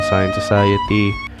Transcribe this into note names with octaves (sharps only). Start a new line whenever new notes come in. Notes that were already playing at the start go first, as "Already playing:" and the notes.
Already playing: D#5
B5
C#6